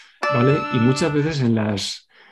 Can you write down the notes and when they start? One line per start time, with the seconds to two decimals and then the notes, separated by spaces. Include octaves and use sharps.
0.23 D4 D5 E6